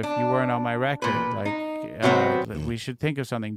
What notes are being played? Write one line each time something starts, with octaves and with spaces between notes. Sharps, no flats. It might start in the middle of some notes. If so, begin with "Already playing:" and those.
D4
A#2 B4
D#4
C3 F#3 G3 B3 C4